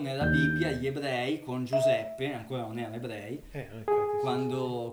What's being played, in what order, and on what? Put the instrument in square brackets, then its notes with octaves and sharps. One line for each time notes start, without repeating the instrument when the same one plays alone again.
[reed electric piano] D#2 G6
[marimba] E5
[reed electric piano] G#4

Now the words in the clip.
nella Bibbia gli ebrei con Giuseppe, ancora non erano ebrei, Eh, no, infatti, sì, quando,